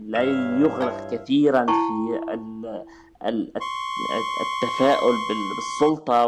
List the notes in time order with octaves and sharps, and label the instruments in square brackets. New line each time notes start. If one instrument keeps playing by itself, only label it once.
[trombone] G2 [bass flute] C#5 [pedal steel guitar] E5 F5
[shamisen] F3 E4 D#5
[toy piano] E4 G5 A5 C#6
[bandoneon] C6 C#6